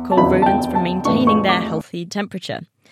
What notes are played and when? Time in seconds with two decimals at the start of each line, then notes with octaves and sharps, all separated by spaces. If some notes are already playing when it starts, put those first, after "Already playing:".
Already playing: E2
0.11 A5
0.16 E2 D3 F#3 C#4 E4 B5
0.42 A5
0.46 G5
0.75 A5
1.05 A2 E3 A3 D4 C#6
1.27 C#6
1.49 D6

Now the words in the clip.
cold rodents from maintaining their healthy temperature.